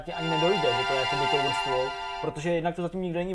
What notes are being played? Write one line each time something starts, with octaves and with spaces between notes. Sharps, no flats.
G4 F5 G5 A5 B5 F6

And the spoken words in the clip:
ti ani nedojde, že to je jakoby tou vrstvou, protože jednak to zatím nikdy není